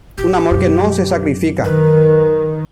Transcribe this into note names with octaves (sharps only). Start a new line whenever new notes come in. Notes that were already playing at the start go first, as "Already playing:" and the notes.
A1 G4
F#2 B2
D#3 A#4 B4